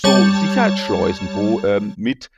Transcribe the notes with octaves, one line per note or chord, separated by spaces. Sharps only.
G3 C#5 A5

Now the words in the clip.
so Sicherheitsschleusen, wo ähm, mit